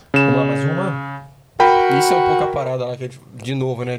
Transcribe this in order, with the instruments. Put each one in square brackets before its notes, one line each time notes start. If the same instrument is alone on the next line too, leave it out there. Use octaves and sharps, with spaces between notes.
[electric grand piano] C#3 E7
[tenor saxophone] F#4 [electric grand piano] A#4 G5 B5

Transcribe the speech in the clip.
Vamos lá, mais uma. Isso é um pouco a parada lá, que é de, de novo, né?